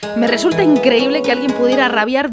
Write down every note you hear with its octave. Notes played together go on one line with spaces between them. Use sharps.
G#3
E4
E3
B3
C#4
B4
G#3
G#4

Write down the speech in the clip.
Me resulta increíble que alguien pudiera rabiar